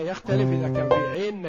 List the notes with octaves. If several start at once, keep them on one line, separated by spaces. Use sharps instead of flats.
C3
D5
C5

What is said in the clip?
يختلف إذا كان في عين